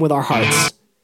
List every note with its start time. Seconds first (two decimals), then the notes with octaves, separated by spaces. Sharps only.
0.32 A2
0.43 D3
0.52 E3